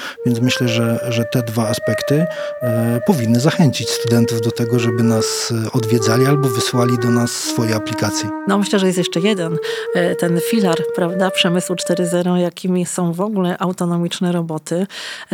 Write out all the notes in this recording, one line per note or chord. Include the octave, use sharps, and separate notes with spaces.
A#4
C5
D5
D#5
D#5
D5
D#5
D5
D#5
D5
D#5
D5
A#4
A#4
F#4
A4
A4
G4
F#4
G4
F#4
D#4
F#4
G4
A4
A#4
A4
A#4
A#4
D5
D5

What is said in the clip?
Więc myślę, że, że te dwa aspekty y, powinny zachęcić studentów do tego, żeby nas odwiedzali albo wysłali do nas swoje aplikacje. No myślę, że jest jeszcze jeden, y, ten filar, prawda, przemysłu 4.0, jakimi są w ogóle autonomiczne roboty.